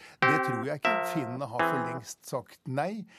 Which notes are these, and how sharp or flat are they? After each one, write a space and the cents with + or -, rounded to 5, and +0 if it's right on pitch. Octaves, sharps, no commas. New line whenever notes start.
C4 +0 G4 -35
F3 +30 A#4 +0 E5 +0
E3 +0 C4 +0 G#4 +0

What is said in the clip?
Det tror jeg ikke. Finnene har for lengst sagt nei.